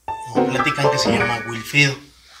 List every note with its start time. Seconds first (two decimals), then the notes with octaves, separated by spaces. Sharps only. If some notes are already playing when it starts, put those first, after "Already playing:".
0.08 A5
0.35 D3 B3 C4 F#4 A#4
0.58 D6 E6 G6 G#6 B6
0.84 A4 C5 D5 A5 C6
1.05 E2 G#2 G3 A#3
1.20 D6 F#6 G#6 A#6 C#7 D7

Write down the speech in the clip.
o platican que se llama Wilfrido.